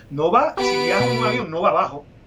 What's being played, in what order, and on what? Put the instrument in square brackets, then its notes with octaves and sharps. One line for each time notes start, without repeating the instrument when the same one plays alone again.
[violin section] B3 B4 D7 [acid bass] G4
[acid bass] B2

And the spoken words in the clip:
No va, si viajo en un avión, no va abajo,